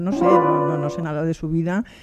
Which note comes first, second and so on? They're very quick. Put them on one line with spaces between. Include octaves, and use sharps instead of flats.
C#4 E4 F4 D5 B4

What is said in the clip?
no sé, no, no, no sé nada de su vida